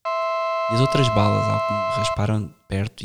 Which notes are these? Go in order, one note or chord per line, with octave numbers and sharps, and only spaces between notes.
E5 C6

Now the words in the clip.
E as outras balas, algo que me rasparam perto